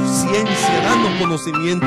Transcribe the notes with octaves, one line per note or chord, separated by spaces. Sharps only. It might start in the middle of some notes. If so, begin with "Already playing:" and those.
A3 F#4
D#3 F3
F#3